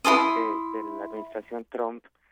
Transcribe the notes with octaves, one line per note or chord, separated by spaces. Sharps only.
E4 A4 C6 D#6